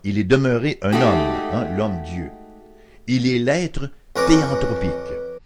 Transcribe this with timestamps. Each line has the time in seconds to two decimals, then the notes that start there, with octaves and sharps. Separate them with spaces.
0.92 G#3 A3 D#4 F#4 G4
4.16 F2 C#4 A#4 B4 A#5 D6